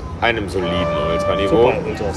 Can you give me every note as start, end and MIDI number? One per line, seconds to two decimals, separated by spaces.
0.63 1.86 74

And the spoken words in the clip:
Einem soliden Ultraniveau. Super Ultras.